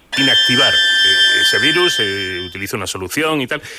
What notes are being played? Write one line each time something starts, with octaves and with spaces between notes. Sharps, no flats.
G6 A6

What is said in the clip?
inactivar eh, ese virus, eh, utiliza una solución y tal,